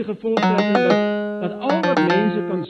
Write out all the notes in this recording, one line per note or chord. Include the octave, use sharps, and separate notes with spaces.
G#3
F#3
G#3
B3
G#3
F#3
F3
D#3
F3